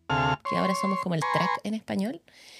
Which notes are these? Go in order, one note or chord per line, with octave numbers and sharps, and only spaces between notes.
D2 C3 G#4 A4 F5 F6
C#5 C6
B4 G#5 A#5 C6 C#6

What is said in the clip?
que ahora somos como el track en español,